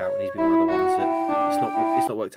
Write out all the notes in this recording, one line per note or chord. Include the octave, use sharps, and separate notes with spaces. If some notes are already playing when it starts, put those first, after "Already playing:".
Already playing: C#5
E4 E5
F#4 F#5
E4 G5
D4
E4